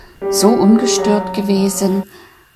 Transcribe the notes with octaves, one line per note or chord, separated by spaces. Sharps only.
G3
G3
G#3
G3
F#3
F#3
F#3
F3
F#3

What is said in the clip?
so ungestört gewesen,